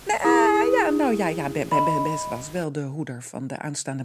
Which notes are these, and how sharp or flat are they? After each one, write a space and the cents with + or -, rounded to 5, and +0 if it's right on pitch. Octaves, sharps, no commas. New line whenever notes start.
E4 +0 G#4 -30 D#6 +15
D#5 +0 B5 +0